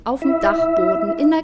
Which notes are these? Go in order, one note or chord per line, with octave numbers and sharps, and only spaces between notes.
E4 E5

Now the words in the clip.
auf dem Dachboden, in der